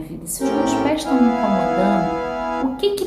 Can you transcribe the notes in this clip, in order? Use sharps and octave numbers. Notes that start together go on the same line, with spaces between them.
A2 C4 C#4 G4 A#4 G5
B3 E4 F5 G#5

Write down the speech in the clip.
vida? Se os meus pés estão me incomodando, o que, que